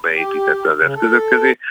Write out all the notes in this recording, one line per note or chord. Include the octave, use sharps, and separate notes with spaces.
G4
C#3
A4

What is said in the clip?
beépítette az eszközök közé.